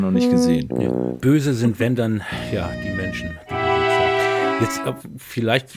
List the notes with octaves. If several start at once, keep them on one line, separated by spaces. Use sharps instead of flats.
B3
B1
A#1 D#2 A#2 D#5
A#2 E4 G4 E5 F#5 B5
C#4 E4